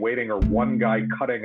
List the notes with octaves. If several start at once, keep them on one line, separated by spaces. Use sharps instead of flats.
C3 A3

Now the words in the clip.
waiting or one guy cutting